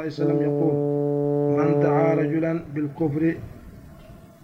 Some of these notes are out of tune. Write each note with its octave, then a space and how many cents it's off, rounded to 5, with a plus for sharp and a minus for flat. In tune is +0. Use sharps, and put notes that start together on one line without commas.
D3 -25